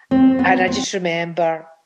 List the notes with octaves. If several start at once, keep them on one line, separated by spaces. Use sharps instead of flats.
C4
B3
C4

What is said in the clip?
And I just remember